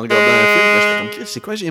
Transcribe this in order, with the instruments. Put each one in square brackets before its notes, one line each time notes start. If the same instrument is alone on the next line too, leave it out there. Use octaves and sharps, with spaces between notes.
[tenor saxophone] G#3